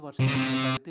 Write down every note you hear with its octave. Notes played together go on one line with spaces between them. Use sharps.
C3
C#3
C3